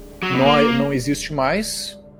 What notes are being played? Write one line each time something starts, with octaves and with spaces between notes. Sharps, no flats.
F#3
B2
A#3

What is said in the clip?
não, não existe mais,